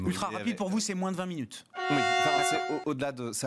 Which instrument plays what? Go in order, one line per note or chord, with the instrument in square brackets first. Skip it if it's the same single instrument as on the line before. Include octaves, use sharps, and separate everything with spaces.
[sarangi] F#4 [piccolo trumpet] F5